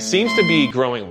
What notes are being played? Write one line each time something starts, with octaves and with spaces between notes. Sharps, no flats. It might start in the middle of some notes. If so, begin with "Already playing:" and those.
Already playing: A2
A3 C6